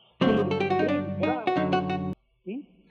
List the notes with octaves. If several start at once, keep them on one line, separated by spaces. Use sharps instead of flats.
G2 D3 F#3 C4
A4
G4
F#4
D#4
D4
D#4
F#4
F#2 D3 F#3 D#4
F#4
F#4